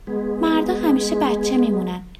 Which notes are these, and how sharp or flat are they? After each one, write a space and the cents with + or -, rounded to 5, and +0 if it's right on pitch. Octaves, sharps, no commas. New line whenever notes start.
G#3 +0 B3 +0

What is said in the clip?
مردا همیشه بچه میمونن.